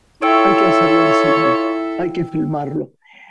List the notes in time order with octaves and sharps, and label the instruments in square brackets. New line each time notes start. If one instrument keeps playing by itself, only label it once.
[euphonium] E4 [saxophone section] F4 C#5 [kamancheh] A4 E5 [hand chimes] G5 E6 D7